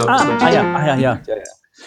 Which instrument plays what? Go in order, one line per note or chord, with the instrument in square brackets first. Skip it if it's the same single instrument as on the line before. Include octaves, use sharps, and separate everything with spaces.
[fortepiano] D4
A#3
B3
G#3
F3